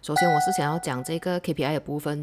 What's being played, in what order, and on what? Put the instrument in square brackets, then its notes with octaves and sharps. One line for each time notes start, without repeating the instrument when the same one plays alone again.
[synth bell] F#5 G5 F#6 B6